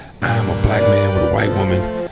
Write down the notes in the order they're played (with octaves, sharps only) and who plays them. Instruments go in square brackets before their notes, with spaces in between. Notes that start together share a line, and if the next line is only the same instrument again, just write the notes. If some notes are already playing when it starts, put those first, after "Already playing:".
[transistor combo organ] G2 A#2 D4
[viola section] A#4 B4 D5
[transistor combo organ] G4
[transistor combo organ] B2 A4 [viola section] F3
[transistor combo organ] A3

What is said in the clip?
I'm a black man with a white woman